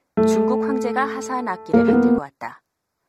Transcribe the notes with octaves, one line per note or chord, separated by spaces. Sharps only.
A3
A#3
A#3
B3